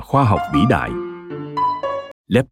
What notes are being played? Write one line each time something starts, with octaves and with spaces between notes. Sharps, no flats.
C6
F5
D6
F3
D3
B5
C#5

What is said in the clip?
khoa học vĩ đại. Lev